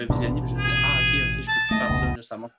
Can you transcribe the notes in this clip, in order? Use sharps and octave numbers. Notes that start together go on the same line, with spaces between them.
A1 B2 D4
G#4
A5
A3 D#5
F1 C#2 B2